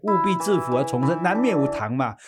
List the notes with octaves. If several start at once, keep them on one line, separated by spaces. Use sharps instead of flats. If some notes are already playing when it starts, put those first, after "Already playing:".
E4
E3
E3
E3
D4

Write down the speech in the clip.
务必制服而重生，难免有糖嘛。